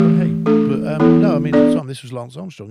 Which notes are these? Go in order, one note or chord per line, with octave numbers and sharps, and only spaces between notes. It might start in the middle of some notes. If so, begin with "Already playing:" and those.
Already playing: E3 A3 G4
A3 D4 A4
E3 B3 E4 A4
B3 D4 A4 D5